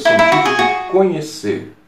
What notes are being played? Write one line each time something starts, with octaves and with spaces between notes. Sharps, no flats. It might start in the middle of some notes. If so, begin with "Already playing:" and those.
E4
E4
F#4
G#4
F#4